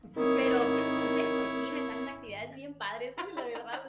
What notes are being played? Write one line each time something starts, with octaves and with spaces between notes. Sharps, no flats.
D#3 C4 E4 A#4 C#5 D#6